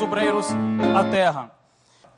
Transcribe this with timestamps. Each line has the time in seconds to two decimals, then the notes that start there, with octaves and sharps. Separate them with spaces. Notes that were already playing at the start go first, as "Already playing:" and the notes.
Already playing: F3 G#3 D4
0.19 G#3 D4 G#4
0.49 A2
0.79 F3 G#3 C#4 F4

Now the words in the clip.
obreiros à terra.